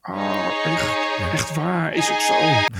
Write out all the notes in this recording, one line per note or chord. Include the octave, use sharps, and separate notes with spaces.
D#4 G#4 C#5
D#4 G#4 D#5 G#5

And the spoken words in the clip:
Oh, echt. Echt waar. Is ook zo.